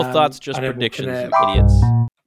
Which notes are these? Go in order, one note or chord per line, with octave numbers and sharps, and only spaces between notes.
E5 G5 B5 C6 D6
B1 G2
A#2